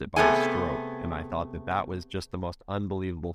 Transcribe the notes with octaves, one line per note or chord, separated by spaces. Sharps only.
C3 F3 A3 B3 G#4 G#5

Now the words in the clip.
it by a stroke. And I thought that that was just the most unbelievable